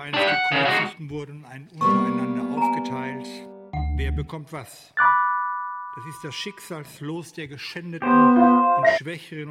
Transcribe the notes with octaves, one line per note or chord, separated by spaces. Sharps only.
D4 G4
F#5
C#3
G#3 F#4
G3 A#3 B3 C#6
G#5 A#5
D2 F#5
B5 D6 F#6 A6
B3 G4 C5
F4 C5
E5 A#6 C7